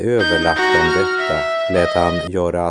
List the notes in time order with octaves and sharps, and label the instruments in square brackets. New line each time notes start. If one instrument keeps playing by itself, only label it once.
[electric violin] D#4 G6
F#4 A#5
F6
E5
D#5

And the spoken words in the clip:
överlagt om detta lät han göra